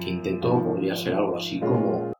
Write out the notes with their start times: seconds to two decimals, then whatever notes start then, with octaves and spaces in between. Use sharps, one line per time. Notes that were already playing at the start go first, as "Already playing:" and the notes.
Already playing: F#2 F3
0.41 G#1 G#2 F3
1.61 A#2 G#3 C#4 F4